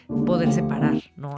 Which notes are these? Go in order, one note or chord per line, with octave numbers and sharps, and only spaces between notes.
D#2 D3 G#3 D4
D4
F4
D2 D3 F3 G4
C3 D#3 A#3